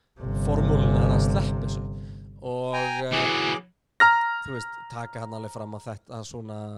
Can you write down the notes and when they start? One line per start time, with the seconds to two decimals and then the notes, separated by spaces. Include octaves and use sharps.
0.20 G1 C3
2.73 G5 G#5 A#5
3.13 E3 F#3 G#4 D6
4.00 A#5 F6 A#6